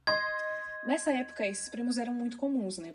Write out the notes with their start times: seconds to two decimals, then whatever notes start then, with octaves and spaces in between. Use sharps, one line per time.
0.07 D#5 C6 G#6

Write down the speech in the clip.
Nessa época, esses prêmios eram muito comuns, né?